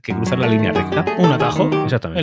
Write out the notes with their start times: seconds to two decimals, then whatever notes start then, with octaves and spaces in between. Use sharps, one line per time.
0.10 F#2
0.27 F#3
0.43 A3
0.59 D#3
0.75 F#2 G#4
0.92 F#3 G4
1.07 A3 G#4
1.23 D#3 A4
1.39 D2 G#4
1.56 D#3
1.72 F#3 G4